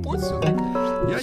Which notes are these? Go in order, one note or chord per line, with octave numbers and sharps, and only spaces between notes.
F#3 G4 F#5
F#4 C#5 D5
D#3 F#3
B3 A#5
A4 C#5 B5 E6
C#3 F4 F#4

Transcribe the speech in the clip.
будете сюда, конечно. Я